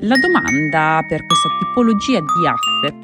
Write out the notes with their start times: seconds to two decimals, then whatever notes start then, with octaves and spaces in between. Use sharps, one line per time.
0.15 A#6
0.48 C#7
1.30 D6
2.29 D#6
2.63 F7